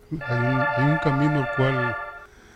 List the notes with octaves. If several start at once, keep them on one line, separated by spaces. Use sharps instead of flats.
D5 F5 A5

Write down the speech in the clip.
hay, un, hay un camino al cual